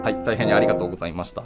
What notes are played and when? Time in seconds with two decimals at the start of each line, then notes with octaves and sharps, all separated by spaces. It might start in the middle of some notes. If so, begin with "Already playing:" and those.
Already playing: F3 C4
0.39 C3 D#3 F3